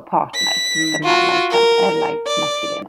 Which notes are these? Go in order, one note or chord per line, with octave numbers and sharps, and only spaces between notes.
B6
F4 F#4
A#4
D5